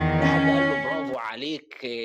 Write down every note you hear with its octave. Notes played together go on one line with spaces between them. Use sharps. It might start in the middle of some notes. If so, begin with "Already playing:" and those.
Already playing: E2 D#3
C#4